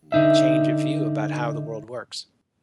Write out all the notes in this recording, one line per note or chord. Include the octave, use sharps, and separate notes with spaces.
D3 D#4 E5